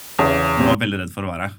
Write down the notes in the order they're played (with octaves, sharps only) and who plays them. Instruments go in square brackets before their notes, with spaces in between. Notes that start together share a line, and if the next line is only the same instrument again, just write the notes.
[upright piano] E2 [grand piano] C#3 C#4
[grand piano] C3 C4